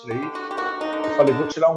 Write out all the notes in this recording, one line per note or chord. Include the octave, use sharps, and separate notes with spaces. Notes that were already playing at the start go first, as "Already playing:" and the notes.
Already playing: A#3
G4
D3
F#4
G4
A#3 F#4
D#4
D3
D#4
D3 D4